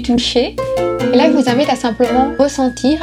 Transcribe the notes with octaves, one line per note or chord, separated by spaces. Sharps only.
C5
F4 A4
A#3 C4 B4
D3 G#3 G#4
C#5
A#3 E4 D5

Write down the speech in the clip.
toucher. Et là, je vous invite à simplement ressentir